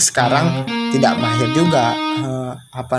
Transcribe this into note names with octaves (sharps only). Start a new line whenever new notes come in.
C3
A#3
D#4 D#5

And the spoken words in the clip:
sekarang tidak mahir juga uh, apa